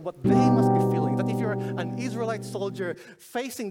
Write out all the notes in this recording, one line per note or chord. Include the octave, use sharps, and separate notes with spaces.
B2 G3 B3 C4 D#4 G4